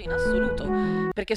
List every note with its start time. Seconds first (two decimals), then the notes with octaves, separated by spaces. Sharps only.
0.05 E2 B4
0.25 A3
0.45 E2
0.64 G#3 F#4
0.84 E3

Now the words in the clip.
in assoluto, perché